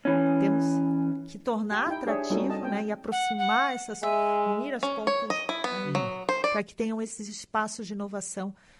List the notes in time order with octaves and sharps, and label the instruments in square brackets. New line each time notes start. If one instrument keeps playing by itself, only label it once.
[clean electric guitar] E3 C#4
[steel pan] G4
D#4 E4 G5
D4 G4 G#4 C#5 D5 E5
G3 C4 C#4 D#4 F#4 A4
D#5 A5
C4 G5
[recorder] F#5
F#5
[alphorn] G#3 [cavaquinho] E5 [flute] G#5
[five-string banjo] C#4
C#5
D#5
E4
B3
F#3
C5
D5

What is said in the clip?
E temos que tornar atrativo né, e aproximar essas, unir as pontas aí, uhum. para que tenham esses espaços de inovação